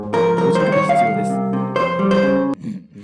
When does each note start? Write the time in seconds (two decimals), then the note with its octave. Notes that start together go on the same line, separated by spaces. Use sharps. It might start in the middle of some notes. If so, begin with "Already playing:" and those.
Already playing: G#2
0.14 F3 A#4
0.37 C2 A#4
0.55 D#3 C5
0.72 C#5
0.84 C2 F5
1.07 C2
1.30 C3
1.53 C3
1.76 F2 C5
1.99 G3
2.11 C5
2.23 C#3